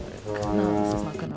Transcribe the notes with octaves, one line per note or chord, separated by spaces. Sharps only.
G#2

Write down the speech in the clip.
work. No, this is not going